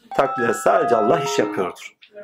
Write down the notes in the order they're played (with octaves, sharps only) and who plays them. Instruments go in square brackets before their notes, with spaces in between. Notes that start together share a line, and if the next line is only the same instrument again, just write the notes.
[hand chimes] G5
E6
G#6
F#6
D#6
F5
E6
G#4
A#5
D#4